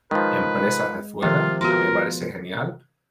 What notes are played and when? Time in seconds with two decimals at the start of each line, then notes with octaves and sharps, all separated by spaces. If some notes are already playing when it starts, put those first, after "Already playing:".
0.11 D#3 F3 G#3 B4
1.23 C3 D#3 F3 F4 A#4
1.61 B3 F4 F#4 A#4 C6